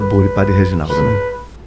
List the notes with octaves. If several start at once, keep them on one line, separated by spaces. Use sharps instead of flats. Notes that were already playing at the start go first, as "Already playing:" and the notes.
Already playing: B4
B4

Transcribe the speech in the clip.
boa de padre Reginaldo, né?